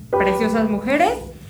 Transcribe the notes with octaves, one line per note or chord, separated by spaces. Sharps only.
G4 B4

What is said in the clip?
preciosas mujeres.